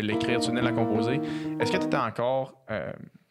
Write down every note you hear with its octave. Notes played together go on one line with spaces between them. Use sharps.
A#3 E4
A#3
D#4
A#2
A#2 E4
A#3
A#3
D#3
D#3
D#3
B3 A#4
D#3 D#5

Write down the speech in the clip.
l'écrire, tu venais de la composer, est-ce que tu étais encore